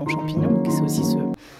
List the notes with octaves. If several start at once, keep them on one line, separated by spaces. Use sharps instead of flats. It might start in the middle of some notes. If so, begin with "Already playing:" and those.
D#3 A#5 C6
F#3 A#3 C#4
D#3 A#5 C6
F#3 A#3 C#4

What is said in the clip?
en champignons. Donc c'est aussi ce,